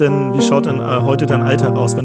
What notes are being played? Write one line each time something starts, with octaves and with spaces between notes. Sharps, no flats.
G3
A#3
A#2
A#2
A#2
G3